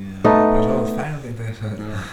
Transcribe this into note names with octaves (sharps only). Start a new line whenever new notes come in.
A3 B3 D#4